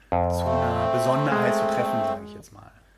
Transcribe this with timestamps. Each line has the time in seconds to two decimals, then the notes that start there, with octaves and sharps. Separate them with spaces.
0.12 F2
0.44 A3 C4
1.32 G#3